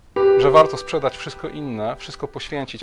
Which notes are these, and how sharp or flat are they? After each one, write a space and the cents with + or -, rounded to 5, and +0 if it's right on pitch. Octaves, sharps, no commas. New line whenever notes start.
G4 +0 B4 +0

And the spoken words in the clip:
że warto sprzedać wszystko inne, wszystko poświęcić,